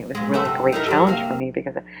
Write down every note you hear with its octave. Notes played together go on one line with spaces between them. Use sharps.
A#2 G#3
A3 B3 E5
C3
D#4 E4 A#4
F#3 G4 A4
C3 A#3 F5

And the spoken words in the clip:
It was a really great challenge for me because it,